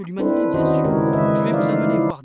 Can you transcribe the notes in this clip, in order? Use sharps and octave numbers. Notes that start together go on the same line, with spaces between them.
C4 D4 E4 A4 B4 C5
D#3 C#4 F#4 C5 D#5
C#3 G#3 E4 G4 A#4 C#5
E3 B4 D#5 E5
F3 D#4 C5 D5 F5
E4